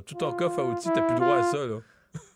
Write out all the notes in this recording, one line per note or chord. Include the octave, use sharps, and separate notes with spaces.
F4
E4
F4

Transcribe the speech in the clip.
tout ton coffre à outils, t'as plus droit à ça, là.